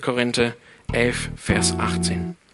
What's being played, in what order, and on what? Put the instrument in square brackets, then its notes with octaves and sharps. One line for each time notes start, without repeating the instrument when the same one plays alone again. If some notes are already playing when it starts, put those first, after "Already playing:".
[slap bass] D#1
[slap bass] F2 A#3 [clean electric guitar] F3 E4 F#4